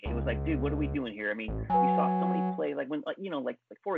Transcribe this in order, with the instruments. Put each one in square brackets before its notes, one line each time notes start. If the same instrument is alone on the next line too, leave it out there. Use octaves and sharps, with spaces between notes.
[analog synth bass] C#2
A1
[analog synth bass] F#3 [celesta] B4 G#5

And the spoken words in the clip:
It was like, dude, what are we doing here? I mean, you saw so many play like when, like you know, like like for